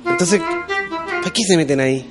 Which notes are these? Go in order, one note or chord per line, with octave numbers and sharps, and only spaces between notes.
F4
E4
E4
F4
G4
E4
G4
F4